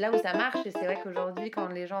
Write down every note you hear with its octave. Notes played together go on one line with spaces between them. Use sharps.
F4 A4
E4 G#4
C4 E4
E4 G#4
G#4
F4 A4
G#4 B4
F4 A4
E4 G#4